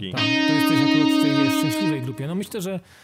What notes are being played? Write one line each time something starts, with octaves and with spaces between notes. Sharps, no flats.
C#4 D#4